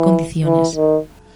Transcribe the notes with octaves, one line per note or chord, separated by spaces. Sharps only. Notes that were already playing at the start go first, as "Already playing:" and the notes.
Already playing: E3
E3
D#3